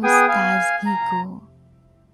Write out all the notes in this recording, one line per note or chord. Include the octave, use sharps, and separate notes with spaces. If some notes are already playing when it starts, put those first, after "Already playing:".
B3 G#4 G5 G#5 D#6
F5 G#5
A#5